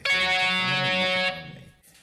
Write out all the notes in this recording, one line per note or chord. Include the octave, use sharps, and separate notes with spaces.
C#5 F#5